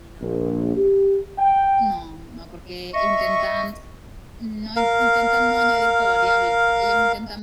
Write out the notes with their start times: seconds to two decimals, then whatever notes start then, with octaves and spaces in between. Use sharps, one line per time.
0.21 A#1
0.77 G4
1.38 G5
2.94 D#5 E5 C#6
4.76 A#4 F5